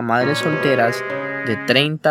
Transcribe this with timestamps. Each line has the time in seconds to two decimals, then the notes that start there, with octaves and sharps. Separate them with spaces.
0.21 A#2 C#4
0.40 B2
0.53 C3
0.60 B2
0.80 C3 G#3
1.10 C#3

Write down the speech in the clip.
madres solteras de 30